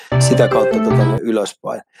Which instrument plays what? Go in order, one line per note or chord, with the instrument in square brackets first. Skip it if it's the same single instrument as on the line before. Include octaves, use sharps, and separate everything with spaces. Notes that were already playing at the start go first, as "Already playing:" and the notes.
[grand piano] C3 [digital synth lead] D5
[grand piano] C4 [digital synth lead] D5
[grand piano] G4 [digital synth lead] C5
[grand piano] A3 [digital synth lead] A4
[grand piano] C3 [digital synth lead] G4
[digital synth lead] E4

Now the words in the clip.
sitä kautta tota, ylöspäin.